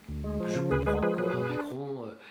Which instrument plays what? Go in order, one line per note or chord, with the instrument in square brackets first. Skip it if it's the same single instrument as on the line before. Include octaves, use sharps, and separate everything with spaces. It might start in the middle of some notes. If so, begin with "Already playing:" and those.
[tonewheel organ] D2
G#3
F3
C#3
D2 G#4 B4
G#3 G#4 B4
F3 G#4 B4
F#3 G#4 B4
B2
D4